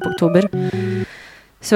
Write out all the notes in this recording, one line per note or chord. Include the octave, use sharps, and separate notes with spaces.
F#4 G5 F#6
D5 D#5
C#3 F#3 F#4
A2 G3 F#4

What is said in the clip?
på Oktober. Så